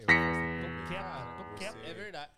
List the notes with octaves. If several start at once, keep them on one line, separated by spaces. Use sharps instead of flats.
E2 A#6 B6 C#7